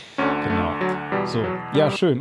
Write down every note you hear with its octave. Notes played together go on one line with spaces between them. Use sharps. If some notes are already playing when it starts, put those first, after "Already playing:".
D2 D3 C#4
A3
F#3
E2 B2 G3
F#3
G3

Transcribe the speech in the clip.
Genau. So, ja, schön.